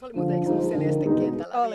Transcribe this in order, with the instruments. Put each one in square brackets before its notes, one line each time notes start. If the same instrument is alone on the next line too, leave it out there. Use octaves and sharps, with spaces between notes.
[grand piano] D3 [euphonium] F3
[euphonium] F3 [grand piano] G#3 D#4
[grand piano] D3 [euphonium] D#3
[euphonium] B2 [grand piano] G#3 D#4